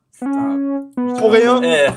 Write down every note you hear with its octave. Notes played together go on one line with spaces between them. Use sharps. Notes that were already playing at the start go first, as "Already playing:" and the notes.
B3
C#4
B3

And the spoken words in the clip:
Putain. je Pour rien. Eh.